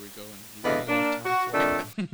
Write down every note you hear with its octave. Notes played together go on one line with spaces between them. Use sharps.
E2 D3 B4 D#5 F5
A#3 D4
F#4
F2 A#2 A3 D4 A4